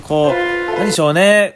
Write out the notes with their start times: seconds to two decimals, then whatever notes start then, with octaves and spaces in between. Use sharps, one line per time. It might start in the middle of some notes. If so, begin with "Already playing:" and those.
0.24 C5
0.29 F4 B4
0.68 A4
0.76 B4